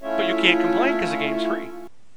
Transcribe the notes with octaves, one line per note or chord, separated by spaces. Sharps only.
A3 C#4 E4 F4 C#5 E5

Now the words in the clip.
But you can't complain because the game's free.